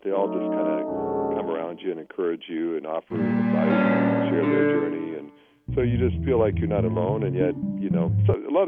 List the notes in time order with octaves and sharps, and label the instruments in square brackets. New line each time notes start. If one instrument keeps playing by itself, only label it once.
[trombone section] F#3 A3 C#4 D#4
A#1 D#2 G#3 C#4 F#4 A4
[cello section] A#2 G3
[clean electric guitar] G2 C#4
D3
[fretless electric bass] B1
A#2
F2
E2
G2
E2
A2
C#3
D4
G3
F3
G#2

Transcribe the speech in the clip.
They all just kind of come around you and encourage you and offer advice and share their journey and so you just feel like you're not alone and yet you know so a lot